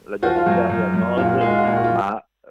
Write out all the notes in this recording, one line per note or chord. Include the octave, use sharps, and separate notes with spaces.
F3 F#4
F4
F#2 F#4
F#2
F#2
A#2 F4
F#4
F4
G#3 F#4
F4
F#4
A#2 F4
F#4
F4